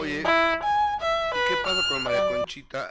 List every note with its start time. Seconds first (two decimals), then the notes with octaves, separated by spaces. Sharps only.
0.24 E4
0.63 G#5
1.01 E5
1.35 B4
1.67 F6
2.09 D5